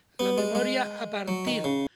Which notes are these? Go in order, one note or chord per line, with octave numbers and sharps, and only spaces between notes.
B3
G#3
G#3
F#3
D#3
C#3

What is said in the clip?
la memoria a partir